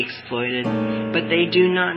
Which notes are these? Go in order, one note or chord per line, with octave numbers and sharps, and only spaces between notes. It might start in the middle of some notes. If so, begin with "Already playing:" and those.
A#2 G3 A3 C#4 D#4 D5